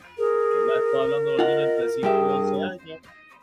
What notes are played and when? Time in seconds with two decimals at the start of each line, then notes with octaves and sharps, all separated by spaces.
0.18 G#4 A#4
1.39 F4 D#5 F#5
2.03 G2 G4 G#4 E5